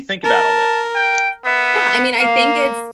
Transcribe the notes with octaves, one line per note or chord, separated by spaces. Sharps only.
A#4 A5
G5
B3 E5
A#3 F5